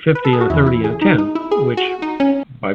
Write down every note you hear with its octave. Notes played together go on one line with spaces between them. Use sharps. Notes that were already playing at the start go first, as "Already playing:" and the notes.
B4
A4
G#4
F#4
E2 C#3 E3 E4
E4
G#4
D#4
D#4
E4
G#4
F#4
D#4
C#4